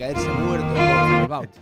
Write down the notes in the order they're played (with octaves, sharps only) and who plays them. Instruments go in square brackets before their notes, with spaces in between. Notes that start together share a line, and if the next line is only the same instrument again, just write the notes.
[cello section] F2 D#3 A#3 F4
F4